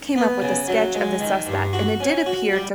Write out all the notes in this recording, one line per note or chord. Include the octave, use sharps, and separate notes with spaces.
B3
C#3
F#3
G#3
D#3
G2
F#4
C#4
F#4
G3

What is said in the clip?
came up with a sketch of the suspect, and it did appear to